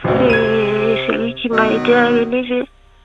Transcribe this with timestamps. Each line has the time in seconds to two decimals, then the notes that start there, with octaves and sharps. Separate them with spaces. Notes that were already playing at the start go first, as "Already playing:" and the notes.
0.04 A1 D2 C3
0.30 G#6 D#7
1.51 B2 D#3 F#3